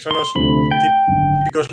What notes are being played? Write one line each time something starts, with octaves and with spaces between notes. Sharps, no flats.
C6
D2 C3 F3 A3 D4 B5
G5
G#1 F#2 D3